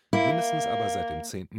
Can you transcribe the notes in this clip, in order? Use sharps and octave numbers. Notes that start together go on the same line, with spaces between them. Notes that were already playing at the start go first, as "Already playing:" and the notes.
A#3 E4